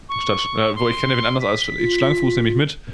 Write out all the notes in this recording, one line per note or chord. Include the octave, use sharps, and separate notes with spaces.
C#6
C6
B6
F4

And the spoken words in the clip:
statt, äh, wo ich kenne ja wen anders als Sch- Schlangenfuß nehme ich mit.